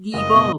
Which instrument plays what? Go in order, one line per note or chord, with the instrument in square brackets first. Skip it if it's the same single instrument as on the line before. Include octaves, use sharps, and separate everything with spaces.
[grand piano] F#1 [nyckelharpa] D#5
[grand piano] B2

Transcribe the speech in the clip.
دیبا